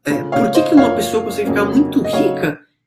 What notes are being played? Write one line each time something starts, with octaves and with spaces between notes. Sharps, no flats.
C#3 A3 C#4 F4
C#5 F5
C5 D#5
F#2 F3 A#3 F4 C#5 F5
F2 C#3 F#3 A#3 C#4
D#5
C#3 F#3 A3 D#4 C#5 F5